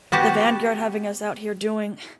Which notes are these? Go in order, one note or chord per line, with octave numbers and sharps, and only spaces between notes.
B3 F#4 G4 A5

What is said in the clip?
The Vanguard having us out here doing,